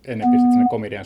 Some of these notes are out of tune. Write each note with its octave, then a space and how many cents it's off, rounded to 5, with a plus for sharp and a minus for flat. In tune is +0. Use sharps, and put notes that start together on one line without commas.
B3 -10